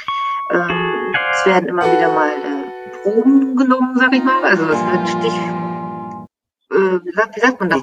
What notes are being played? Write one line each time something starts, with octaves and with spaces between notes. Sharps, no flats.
C#6
F#4 G#4 A4
C5 D5 F5 F#5 G#5
F#4 A4 B4 F#5
D#4 F4
G2 A#2 E3 F3 G3 G#5 C6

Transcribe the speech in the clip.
Ähm, es werden immer wieder mal äh, Proben genommen, sag ich mal. Also es werden Stich, äh, wie, sagt, wie sagt man das?